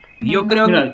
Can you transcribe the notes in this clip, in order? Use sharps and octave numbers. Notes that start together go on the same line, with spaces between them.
A3
G#3
A3